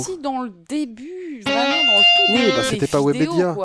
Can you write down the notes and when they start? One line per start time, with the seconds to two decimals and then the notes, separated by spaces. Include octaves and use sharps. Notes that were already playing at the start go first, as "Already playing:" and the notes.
1.47 C#4
1.71 F5
2.37 C4